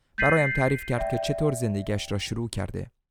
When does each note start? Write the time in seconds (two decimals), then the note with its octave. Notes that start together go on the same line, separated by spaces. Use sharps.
0.18 G6 A6 B6 C7 D#7 F#7
0.97 D5 E5 G5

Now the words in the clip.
برایم تعریف کرد که چطور زندگیش را شروع کرده.